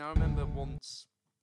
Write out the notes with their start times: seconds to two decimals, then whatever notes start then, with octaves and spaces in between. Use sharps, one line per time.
0.16 D3